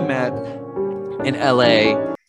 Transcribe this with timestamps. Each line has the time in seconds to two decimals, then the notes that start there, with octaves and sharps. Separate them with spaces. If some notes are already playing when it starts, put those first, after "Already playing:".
Already playing: D3 G3 C4 C#4
0.32 A#2
0.76 G3
1.19 A2 D4
1.40 D#4
1.63 E3 G3 D4
1.85 C#4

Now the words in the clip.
met in LA